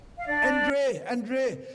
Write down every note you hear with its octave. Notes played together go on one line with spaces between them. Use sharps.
F5
D4 D5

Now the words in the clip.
Andre Andre